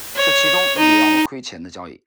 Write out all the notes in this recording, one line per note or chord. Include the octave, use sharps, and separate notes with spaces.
C#5
D#4